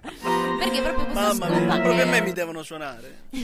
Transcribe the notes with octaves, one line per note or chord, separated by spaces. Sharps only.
F3 B3 G4 C5 A#5 C6
A#3 B3 C5
A#3
E3 F#3 A#3 B3 F4
F3 A#4 E5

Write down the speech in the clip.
Perché proprio questa Mamma scopa mia, che... proprio a me mi devono suonare.